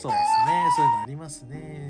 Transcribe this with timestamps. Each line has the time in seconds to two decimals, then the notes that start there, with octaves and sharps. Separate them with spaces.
0.09 A5
0.13 G#5
0.27 A5
0.47 A#5
0.61 B5
0.76 A#5